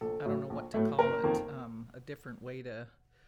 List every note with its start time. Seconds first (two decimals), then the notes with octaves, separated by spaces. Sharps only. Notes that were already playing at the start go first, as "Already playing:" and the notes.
0.01 A#1 A4
0.25 A2 F#3 A3
0.50 A#1
0.74 A2 F#3 A3
0.99 F#1 A#4
1.23 F2 D#3 A#3